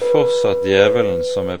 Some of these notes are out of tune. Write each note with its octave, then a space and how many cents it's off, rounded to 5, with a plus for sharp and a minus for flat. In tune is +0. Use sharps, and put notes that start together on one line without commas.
B4 -20
B4 +20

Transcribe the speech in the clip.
fortsatt djevelen som er